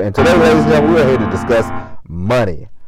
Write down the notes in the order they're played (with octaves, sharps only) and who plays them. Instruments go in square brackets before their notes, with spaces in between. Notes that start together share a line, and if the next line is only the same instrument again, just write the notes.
[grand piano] A#1 F2 A#2 [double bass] D#3 A3